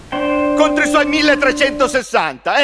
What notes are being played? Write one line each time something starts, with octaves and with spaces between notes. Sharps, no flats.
D4 C5 G5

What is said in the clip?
contro i suoi 1360.